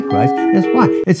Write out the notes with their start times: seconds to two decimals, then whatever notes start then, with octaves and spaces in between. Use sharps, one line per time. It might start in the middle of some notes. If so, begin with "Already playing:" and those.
Already playing: C#4 G#4
0.10 F#5
0.37 E4
0.63 G#4 A#4